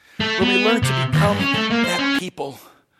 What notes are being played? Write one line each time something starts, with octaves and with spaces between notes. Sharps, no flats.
A3
B3
C3
D#2
G2
C#4
A3
A#3
C5
C#4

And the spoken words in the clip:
where we learn to become that people,